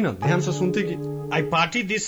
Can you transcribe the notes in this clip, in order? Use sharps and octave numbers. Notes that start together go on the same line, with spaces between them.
D3 G#4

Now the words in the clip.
ना ध्यान से सुनते कि आइ पार्टी दिस